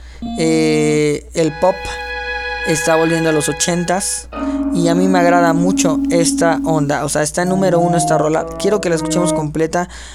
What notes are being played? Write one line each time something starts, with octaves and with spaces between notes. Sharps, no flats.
A#3
B4 G#5
A#3 C#4 D4 D5 D#5
D2 D#3 F3 F5
F#1 E3
E3 D#4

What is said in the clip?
El pop está volviendo a los ochentas. Y a mí me agrada mucho esta onda. O sea, está en número uno esta rola. Quiero que la escuchemos completa